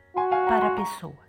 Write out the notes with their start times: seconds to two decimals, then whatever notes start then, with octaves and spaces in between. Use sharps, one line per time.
0.17 F#4 G#5 C6
0.31 F5 G#5
0.47 F#5 A#5
0.62 G#5 C6
0.78 A#5 C#6